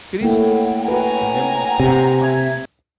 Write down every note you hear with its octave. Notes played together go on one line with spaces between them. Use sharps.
A3 A#3 E4 C#5 F#5 G5
F#4 B4 G#5 A#5
C3
E5 G#6